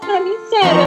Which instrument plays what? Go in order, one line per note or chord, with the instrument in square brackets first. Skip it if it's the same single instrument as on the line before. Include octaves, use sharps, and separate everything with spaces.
[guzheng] F4 A4
[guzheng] E2 C4 D#4 [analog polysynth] F3 A#5 C#6